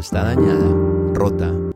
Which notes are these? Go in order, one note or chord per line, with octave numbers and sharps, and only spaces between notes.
F2
D#3 G3 D4
F2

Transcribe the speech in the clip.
está dañada, rota,